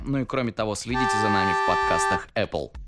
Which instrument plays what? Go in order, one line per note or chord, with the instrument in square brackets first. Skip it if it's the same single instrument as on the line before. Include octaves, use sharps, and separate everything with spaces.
[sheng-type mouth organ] G4 G5 A5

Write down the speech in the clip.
Ну и кроме того, следите за нами в подкастах Apple.